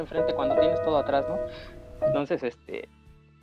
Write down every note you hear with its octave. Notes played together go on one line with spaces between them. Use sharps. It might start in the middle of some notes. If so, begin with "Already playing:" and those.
B4 D#5
D#5
E5
B4 D#5
D#5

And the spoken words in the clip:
enfrente cuando tienes todo atrás, ¿no? Entonces, este,